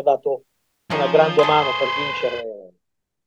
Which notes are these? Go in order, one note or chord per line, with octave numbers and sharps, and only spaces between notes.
F3 G#3 C#4 D#4
A3 G#4 B4 C5 C6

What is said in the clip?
ha dato una grande mano per vincere,